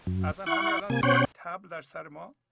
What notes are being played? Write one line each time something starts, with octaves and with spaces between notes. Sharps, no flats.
F#2
E4 F#5 C#6
C3 A#3 G#5
B2 C#4 C5 C#5 F#5 G5